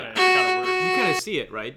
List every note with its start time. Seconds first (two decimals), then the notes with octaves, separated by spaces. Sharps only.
0.16 F#4
0.64 F#4